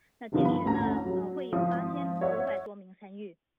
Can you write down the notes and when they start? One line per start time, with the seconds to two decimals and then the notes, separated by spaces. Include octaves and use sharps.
0.32 F#1 G2 C3 D#3 F3 B3
0.45 B5
0.65 A1 D2 A5 A#5 A#6
1.06 F#3
1.53 G#1 F3 E4 D#6
2.21 C#5 D5 E5 F#5